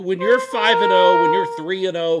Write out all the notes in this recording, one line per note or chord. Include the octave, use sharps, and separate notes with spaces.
C5
A#4